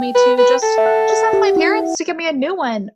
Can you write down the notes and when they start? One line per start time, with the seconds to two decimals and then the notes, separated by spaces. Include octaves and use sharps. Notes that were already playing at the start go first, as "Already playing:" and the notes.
Already playing: G5
0.15 B4
0.39 B4
0.63 A4
0.78 E5
0.86 F#5
1.10 E5
1.33 G4
1.56 E4